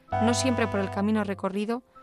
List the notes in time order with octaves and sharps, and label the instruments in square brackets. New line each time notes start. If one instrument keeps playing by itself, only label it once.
[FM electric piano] G2 [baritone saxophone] B3 [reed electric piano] E5 G5 [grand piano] F#5